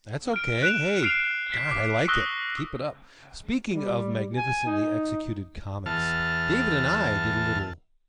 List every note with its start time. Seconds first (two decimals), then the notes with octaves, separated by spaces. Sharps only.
0.33 F6 D7
0.63 F#6 D7 E7 F7
1.03 F6 C7 D7 F7
1.52 B6
1.71 D6
2.08 C#6 D#6 E6 F#6 A#6 G7
3.69 G3
4.36 G#5
4.66 D#4
5.86 E2 A5 F6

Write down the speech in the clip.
That's okay. Hey, God, I like it. Keep it up. Speaking of magnificently executed comics, David and I did a little